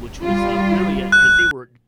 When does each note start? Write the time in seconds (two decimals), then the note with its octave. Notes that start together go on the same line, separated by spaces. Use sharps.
0.23 G3 F4
1.12 F#6